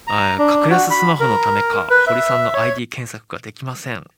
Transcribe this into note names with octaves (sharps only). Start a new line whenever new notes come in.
A#5
D4
F#4
B5
A#4
B4
E5
C#5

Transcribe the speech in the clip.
格安スマホのためか堀さんの ID 検索ができません。